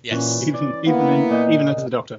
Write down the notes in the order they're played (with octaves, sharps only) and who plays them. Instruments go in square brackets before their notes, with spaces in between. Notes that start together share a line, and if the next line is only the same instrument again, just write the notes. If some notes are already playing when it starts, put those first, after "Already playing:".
[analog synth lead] A#2 [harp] E3 C#4
[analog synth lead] D5
[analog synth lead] A#3 [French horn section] B3 E4
[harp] A#2 D#5 G6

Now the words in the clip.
Yes. even even in even as the doctor.